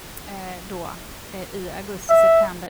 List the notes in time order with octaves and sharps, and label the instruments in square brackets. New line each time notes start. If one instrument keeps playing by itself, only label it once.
[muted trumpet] E5